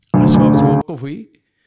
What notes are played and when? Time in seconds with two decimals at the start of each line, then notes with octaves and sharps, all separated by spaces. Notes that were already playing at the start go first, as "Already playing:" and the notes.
0.14 D2
0.34 D2
0.54 C#3